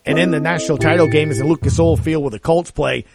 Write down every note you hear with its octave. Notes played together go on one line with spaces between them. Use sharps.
C4 E4 A4 D#5
A2 E4 G4 A6 C#7
E2 G2 A#2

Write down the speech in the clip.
And then the national title game is in Lucas Oil Field where the Colts play.